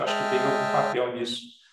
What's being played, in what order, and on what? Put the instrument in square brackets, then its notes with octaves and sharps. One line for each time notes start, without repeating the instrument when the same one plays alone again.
[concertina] G#3 D#5 E5 G5 A5 F6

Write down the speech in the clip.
acha que teve algum papel nisso.